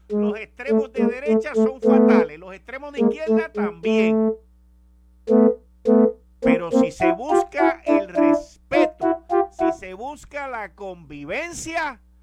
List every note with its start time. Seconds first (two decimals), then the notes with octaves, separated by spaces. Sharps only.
0.12 G#3
0.69 A3
0.98 G#3 A#3
1.27 A3
1.56 A3
1.84 A3 B3
2.99 G#3 A#3
3.28 A3
3.57 G#3
3.85 A3
5.29 A3 B3
5.87 A3 B3
6.44 A#3 C4
6.72 A#3 C4
7.01 E4 F#4
7.30 F4 G4
7.59 E4 F#4
7.88 D4 E4
8.16 D4 E4
8.74 D#4 F4
9.02 E4 F#4
9.31 F4 G4
9.60 E4 F#4